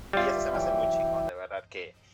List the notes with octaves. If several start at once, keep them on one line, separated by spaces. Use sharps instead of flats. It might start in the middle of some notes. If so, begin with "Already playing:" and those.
G3 F4 G4 D5 E5
E3 F#3 G5